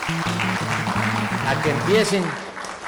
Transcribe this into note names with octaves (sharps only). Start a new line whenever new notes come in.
E3
A2 F3
F#3
A2 D#3
D3
D#3
F#3
A2 G3
G#3
A3
G3
G#3
A#2 F#3
D3
E3
D#3
A#2 E3
D#3
E3
F#3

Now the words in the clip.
a que empiecen